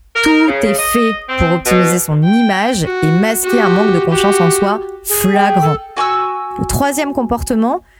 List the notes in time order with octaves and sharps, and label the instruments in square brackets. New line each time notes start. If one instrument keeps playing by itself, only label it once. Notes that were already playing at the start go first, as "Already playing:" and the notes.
[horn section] A#4
C#3
D#5
C4
B2
[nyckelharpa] G5
F#4
F#4 G4
F#4 G4
[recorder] G#4
[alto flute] G5
[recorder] A4
[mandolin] F#4 G#5 C#6 E6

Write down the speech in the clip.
tout est fait pour optimiser son image et masquer un manque de confiance en soi flagrant. Le troisième comportement,